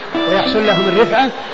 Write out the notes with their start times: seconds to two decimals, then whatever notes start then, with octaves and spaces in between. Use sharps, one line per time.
0.14 E4 D5
0.45 C4
0.61 E5
0.76 F3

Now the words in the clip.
ويحصل لهم الرفعة